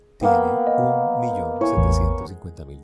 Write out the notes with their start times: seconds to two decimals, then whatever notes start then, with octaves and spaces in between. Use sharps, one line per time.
0.21 A#3 B3 G5
0.67 D#5
1.61 E4 C#5 G#5
1.77 A1 E2